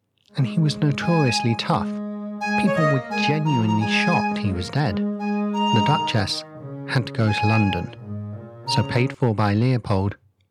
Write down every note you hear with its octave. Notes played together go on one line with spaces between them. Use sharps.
G#3
G#5
G#3
G#3 G#5
C#5
A#3 D#5
G#3 G#5
F3 A#5
A#5
G#3 G#5
A#3
G#3
G#3 G#5
A#5
D#3
C#3
A#2 G#5
G#2
A#2
C#3 A#5